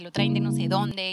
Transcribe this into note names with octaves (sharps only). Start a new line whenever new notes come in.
C#3 G3 A#3 E4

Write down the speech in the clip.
lo traen de no sé dónde